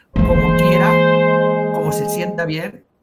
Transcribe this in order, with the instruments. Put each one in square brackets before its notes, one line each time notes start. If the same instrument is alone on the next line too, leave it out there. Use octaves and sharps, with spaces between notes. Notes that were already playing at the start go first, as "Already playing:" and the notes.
[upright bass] E3 A#3 [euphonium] G#3 [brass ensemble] C5